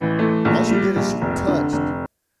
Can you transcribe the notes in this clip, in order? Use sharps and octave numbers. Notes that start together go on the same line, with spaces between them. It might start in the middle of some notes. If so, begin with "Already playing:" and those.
Already playing: A1 E3
A3
A#1
G3
A#1
F1
D3
F1